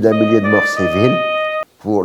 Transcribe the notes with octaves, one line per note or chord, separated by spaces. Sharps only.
D#5
D5
D#5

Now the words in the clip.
d'un millier de morts civiles pour